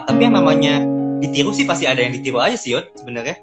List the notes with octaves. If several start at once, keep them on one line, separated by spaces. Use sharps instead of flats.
C#3 A#3 C#4